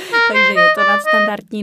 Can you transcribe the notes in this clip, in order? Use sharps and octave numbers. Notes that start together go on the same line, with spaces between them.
A#4
C5
D#5
D5
D#5